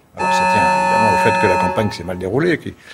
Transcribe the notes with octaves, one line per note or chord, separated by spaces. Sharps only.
F#3 G#5 A5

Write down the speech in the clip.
Alors ça tient évidemment au fait que la campagne s'est mal déroulée, qu'il